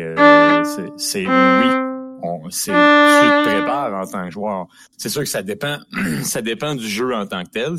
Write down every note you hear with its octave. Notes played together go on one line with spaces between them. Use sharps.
D4
C4
D4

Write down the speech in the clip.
Euh, c'est oui. C'est tu te prépares en tant que joueur. C'est sûr que ça dépend. ça dépend du jeu en tant que tel.